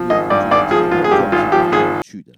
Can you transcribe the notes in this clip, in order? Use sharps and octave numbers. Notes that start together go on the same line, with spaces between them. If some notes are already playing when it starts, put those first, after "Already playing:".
Already playing: F3
G#1 D#5
G2 D5
G#1 D5
F3 G#4
G#1 F4
G#4
G2 G4
G#1 F4
F3 G4
G#1 G#4